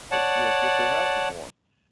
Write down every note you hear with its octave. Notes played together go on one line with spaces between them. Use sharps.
C#5 D5 F#5 A5